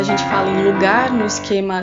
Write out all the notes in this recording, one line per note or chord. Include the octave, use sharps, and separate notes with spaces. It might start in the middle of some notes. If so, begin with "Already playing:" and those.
Already playing: C#3
F2 F5
G1
E3
F2
G1
G1